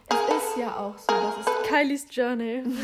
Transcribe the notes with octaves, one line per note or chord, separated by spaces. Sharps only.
G#4 A#4
A4 B4
G#4 A#4
A4 B4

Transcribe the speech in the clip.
Es ist ja auch so, dass es. Kylie's Journey.